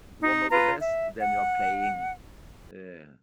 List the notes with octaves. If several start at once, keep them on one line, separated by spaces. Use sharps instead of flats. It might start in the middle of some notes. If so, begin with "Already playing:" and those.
D#4
F4 B4 A#5
E5
F#5